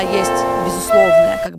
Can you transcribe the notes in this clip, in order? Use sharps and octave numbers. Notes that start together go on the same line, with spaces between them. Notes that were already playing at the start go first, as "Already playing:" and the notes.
Already playing: A#2 A3 C4
A4
E5